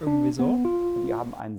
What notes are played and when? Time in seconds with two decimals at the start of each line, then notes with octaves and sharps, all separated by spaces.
0.07 D4
0.39 B3
0.65 F4